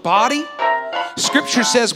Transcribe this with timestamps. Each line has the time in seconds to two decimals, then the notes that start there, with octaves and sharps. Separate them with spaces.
0.16 D5
0.59 C3 A#4 E5 A#5
0.93 F5 F#5 G#5 B5
1.24 C#3 C6
1.54 D3 A3 F#5